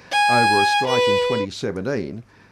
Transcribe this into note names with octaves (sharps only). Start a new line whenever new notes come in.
G#5
B4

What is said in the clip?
over a strike in 2017,